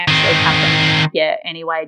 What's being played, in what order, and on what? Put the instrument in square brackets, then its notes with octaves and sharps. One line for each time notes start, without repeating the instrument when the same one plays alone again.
[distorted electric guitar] D#3 C4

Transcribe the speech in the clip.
actually happen, yeah, anyway,